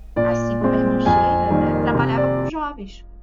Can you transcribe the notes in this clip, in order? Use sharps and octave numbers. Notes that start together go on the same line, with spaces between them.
A#2 D5
G#3 C4
F2 G#5
D#3 G3 A#3
C3
D5